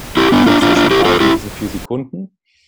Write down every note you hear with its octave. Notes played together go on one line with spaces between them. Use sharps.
E4 G4
B3 D4
D4 F4
D4 F4
D4 F4
E4 G4
F4 A4
E4 G4